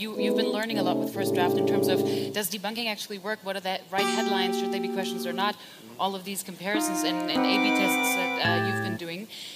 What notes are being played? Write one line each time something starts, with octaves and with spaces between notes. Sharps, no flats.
G#3 B3 C4 E4 G4 B4
C3 A3 C4 C#4 D#4
A2 C#3 G#3 D4 G4
A#3 F#4 G4 E6
D#4 F4
C4 B4 F#5 D6
A2 G4 G#6 A6 E7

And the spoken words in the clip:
You, you've been learning a lot with First Draft in terms of does debunking actually work? What are the right headlines? Should they be questions or not? All of these comparisons and, and A/B tests that uh, you've been doing